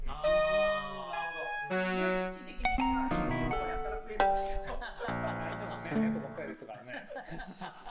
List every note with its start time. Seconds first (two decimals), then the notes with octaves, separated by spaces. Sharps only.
0.24 D#5
1.13 G#5
1.71 F#3
2.65 F#5
2.78 C4 G#5 A#5
3.11 D3 F3 F#3 A#3 D#4 F4
3.29 B2 D#3 E4
3.51 A4 F#5
4.20 G3
5.08 A#1
5.91 D3 A3